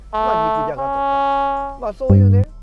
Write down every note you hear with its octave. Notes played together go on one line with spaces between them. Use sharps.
A3
C#4
G2